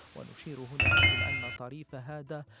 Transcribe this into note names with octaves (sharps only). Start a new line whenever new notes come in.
E7
D#7
F6
F#7
C7